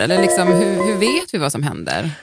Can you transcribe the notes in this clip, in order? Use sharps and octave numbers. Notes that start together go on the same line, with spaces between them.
D#5
F4 A#4 C#5 F5
D#5
F5
F4 A#4 C#5 D#5
F#4 C#5
F#4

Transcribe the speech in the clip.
Eller liksom, hur, hur vet vi vad som händer?